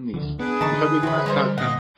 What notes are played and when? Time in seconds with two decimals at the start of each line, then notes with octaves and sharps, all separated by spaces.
0.14 D2 D3 E3
0.40 B3 D4 G#4 B4
0.61 D3 E3 D#4 A5 C#6
1.03 C#2 C3 F#3 B5
1.26 G3 G#3 A#4 C5
1.58 C2 A#2 D#5 F#5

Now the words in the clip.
نیست. می‌خواد بگی من سلطنت